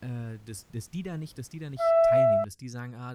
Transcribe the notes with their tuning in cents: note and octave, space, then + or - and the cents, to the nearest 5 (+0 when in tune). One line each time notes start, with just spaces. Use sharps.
E5 +10